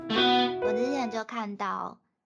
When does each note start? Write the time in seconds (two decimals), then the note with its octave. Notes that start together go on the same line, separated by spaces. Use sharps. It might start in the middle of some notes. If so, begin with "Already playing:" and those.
Already playing: E4
0.10 A3
0.16 B3 F#4
0.62 B4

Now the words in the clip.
我之前就看到